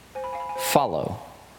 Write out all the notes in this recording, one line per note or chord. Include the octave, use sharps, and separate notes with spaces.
C5 G#5
B5
F5 G#5
B5
G#5
C5 B5
G#5
G5